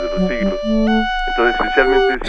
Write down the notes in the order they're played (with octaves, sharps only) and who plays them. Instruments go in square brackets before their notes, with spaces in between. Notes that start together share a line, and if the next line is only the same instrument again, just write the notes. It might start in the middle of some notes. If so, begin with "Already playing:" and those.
Already playing: [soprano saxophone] D5
[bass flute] F#3
G3
A3
[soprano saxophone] F#5
[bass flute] G4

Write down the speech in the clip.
de los siglos. Entonces, esencialmente es